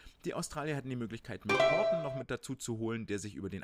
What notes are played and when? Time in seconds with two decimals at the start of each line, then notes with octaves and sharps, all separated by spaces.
1.49 G4
1.54 C5
1.60 E5